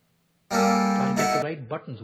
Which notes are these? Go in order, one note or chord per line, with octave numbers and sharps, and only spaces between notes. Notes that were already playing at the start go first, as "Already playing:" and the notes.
G3 A#3 C#4 G4 A4
D#4 E4 A4 F#5 C#6